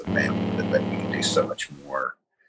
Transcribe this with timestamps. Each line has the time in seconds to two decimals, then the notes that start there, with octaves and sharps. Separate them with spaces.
0.07 F#2 A2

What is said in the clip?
a family that that we could do so much more